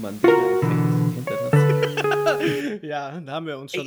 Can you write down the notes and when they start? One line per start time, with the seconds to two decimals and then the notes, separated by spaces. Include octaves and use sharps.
0.24 F4 F#4 A#4
0.62 B2 D3 E3
1.27 C#5
1.53 D3 A4 B4
2.04 G#4